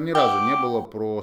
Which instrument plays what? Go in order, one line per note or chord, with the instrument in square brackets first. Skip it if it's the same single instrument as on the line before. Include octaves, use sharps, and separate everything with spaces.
[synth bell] F#5 G5 [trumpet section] D6